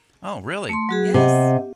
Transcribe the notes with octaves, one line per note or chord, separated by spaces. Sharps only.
A3 C6
F#3 F#4 G#4
C3 D#5 F#5